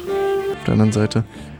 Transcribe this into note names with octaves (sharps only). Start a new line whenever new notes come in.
G4